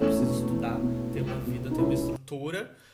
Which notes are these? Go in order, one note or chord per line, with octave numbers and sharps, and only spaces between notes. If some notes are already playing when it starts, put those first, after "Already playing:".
Already playing: E2 A3 C#4
B2
E2
B2
C#2
B2
D#4
C#2 C#4 E4